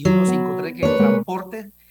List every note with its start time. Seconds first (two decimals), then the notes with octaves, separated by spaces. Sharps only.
0.05 F#3
0.28 B3
0.83 A#3 D4 G4 B4 C#5
0.99 G3 G#3 A#3